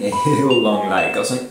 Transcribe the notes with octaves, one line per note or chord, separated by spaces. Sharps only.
B5
F7
G#5
E7